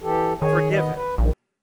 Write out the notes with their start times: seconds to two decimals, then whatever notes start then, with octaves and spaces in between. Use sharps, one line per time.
0.02 E3 G4 A4
0.42 D#3 G#4 C#5 G#5
0.71 B3 D#5
0.96 B4
1.18 A#1 G2 D#3